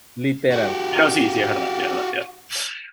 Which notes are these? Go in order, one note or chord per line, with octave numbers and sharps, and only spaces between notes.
F#4 G4